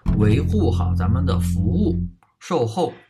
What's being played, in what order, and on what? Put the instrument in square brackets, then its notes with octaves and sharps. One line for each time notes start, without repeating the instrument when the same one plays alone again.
[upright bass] F1 F2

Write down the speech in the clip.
维护好咱们的服务、售后